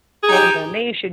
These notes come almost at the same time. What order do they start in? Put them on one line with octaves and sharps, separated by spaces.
G#4 D#4 G4